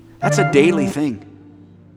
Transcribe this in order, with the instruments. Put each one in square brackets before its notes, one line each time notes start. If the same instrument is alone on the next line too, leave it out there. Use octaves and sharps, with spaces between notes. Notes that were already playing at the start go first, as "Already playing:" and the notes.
[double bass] D3 [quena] F5
[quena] D5
F5
[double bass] G3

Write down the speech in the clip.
that's a daily thing.